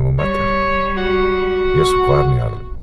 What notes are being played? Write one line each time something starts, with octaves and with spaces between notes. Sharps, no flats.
G3 C#5
F#4